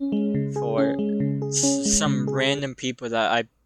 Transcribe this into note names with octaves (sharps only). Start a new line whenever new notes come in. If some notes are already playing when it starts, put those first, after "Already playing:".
Already playing: C#4
G#3
C#3
G#4
C#4
G#3
C#3
G#4
C#4
G#3
C#3
G#4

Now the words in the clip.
for s- some random people that I